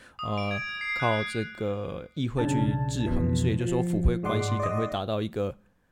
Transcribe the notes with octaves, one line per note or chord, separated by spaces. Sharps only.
D#6
D7
G#6
C7
F#6
B1 C#3 D4 A5
F2 B2 E3
F3
G#2 G#3 D5 F#5 C6 D6
D5 D#5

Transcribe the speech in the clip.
呃靠这个议会去制衡，所以也就是说府会关系可能会达到一个。